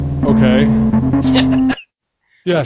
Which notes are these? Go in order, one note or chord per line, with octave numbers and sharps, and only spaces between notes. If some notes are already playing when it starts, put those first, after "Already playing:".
Already playing: D#2 C#3
C4
C#2 C3 A3
E2 C3 A3
C4
C#4
C4